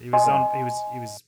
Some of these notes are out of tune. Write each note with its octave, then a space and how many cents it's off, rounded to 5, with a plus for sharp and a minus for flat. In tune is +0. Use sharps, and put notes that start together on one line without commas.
D#5 +0 G#5 +10 C6 +0